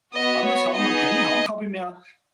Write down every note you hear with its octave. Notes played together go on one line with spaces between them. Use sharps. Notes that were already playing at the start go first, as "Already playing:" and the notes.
B3 F#4 D#5
C#5
B3 D#4 G#4 D#5